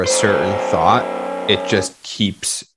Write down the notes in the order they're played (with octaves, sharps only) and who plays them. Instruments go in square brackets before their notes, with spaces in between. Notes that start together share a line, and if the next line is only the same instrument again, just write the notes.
[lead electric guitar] F#2 C5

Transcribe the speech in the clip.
a certain thought, it just keeps